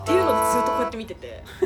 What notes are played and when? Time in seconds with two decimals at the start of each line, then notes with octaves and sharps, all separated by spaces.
0.07 A3 E4 A4 B4